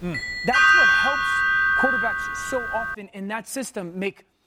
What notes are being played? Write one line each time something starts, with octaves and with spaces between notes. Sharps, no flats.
B6
C#6 D#6 F#6 G6 B6 F7